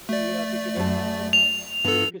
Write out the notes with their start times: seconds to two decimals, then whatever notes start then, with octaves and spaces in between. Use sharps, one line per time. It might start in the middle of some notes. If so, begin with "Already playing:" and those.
0.09 A3 D5
0.76 F#2 A4
1.33 F7
1.84 G2 B3 A4